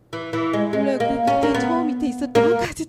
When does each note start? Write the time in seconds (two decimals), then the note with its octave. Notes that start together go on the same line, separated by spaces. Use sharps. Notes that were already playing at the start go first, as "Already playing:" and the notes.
0.13 E3
0.33 E3
0.53 G#3
0.73 G#3
1.00 A#3
1.27 C#4
1.43 A#3
1.55 B3
2.35 A#3